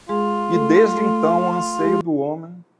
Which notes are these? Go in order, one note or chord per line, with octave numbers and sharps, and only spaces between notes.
G#3 F4 G#4
A3 A4
A3 A4
G4
G#3 G#4